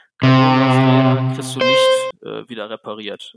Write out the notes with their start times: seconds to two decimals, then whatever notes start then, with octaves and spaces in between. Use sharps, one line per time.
0.23 C3
1.61 C5